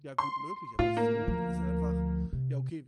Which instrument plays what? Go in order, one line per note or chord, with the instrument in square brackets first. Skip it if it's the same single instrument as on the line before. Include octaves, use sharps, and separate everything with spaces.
[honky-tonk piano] C6
[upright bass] A2 [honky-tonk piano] F4
[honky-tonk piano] A#3
[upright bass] D2 F3
C3